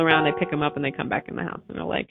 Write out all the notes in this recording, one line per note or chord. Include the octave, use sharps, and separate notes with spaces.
F#4 A#4 G5